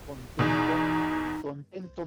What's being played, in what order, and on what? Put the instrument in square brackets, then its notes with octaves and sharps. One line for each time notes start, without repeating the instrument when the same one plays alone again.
[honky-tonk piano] E2 B2 [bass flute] D#4